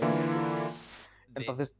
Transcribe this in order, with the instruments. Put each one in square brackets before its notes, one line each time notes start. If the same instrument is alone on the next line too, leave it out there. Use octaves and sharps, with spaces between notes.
[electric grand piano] D3 E3 A#3 E4 F4 A4